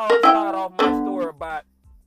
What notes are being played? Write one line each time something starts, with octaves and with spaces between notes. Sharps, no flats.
A#4
E4 G5
D3 B3